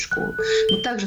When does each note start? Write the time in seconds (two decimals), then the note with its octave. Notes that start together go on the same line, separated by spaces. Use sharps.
0.11 F#6
0.39 A4
0.69 G7